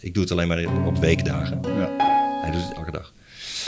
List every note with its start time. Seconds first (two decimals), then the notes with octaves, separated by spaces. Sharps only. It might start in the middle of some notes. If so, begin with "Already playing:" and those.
0.66 F#2 C3
1.64 B3 C#4
2.00 G#5